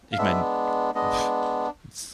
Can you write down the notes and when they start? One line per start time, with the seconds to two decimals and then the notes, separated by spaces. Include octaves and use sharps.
0.13 F5
0.18 G#3 B3 D4 E5
0.94 G#3 B3 D4 D#5